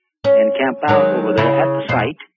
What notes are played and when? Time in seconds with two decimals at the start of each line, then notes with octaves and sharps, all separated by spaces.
0.24 C#4
0.88 D#3 F#3 G#3
1.38 C#3 E4
1.88 F2 B2 C5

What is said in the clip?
and camp out over there at the site.